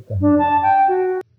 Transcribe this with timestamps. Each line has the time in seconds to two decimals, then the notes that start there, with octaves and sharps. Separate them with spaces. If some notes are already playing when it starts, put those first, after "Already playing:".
0.21 D4
0.39 A5
0.62 G5
0.88 F#4